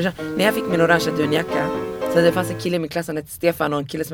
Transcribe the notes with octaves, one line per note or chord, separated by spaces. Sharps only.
D#3
A3 C4
D#3
A3 C4
F#3
C4 D#4 A4 C5
F#3
C4 D#4 A4 C5
A2